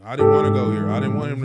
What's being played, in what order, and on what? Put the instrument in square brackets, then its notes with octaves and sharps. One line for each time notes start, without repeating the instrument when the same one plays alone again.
[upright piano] G#2 G4 A4
G#2
E3
G3